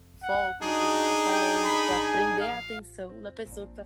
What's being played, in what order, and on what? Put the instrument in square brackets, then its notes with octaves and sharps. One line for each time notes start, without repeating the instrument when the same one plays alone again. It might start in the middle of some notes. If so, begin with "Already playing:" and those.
[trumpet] F#5
[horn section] D4 D#4 G#4 [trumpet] F#4
[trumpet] G5
B5
G#5
F5